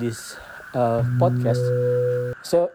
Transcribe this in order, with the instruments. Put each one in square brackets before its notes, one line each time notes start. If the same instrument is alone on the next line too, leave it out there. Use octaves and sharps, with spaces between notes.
[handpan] B2
[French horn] B4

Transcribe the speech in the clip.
this uh, podcast, so